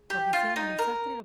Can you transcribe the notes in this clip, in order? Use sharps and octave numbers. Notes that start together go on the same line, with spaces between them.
G4
F4
D#4
A#4